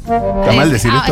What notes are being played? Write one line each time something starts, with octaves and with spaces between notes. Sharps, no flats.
A#3
G3
G3